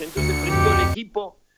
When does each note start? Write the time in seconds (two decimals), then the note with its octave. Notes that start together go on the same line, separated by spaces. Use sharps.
0.17 D2 C#7
0.50 F2 G4